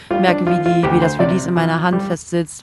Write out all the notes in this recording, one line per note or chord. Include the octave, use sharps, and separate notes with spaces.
G3 F4
D4
F3 F4
F4
D2 G4
C5
C3 D5
F3
G3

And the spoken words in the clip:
merke, wie, die, wie das Release in meiner Hand festsitzt.